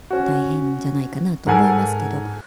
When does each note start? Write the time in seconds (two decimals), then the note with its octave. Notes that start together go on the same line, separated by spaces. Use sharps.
0.10 C#4 F#4
1.47 G#2 A4 A#4 F#5 G#5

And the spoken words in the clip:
大変じゃないかなと思いますけど